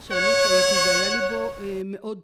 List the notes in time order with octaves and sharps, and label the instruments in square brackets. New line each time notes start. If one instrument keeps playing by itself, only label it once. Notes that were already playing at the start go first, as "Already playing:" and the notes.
[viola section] C#5 [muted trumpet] F#5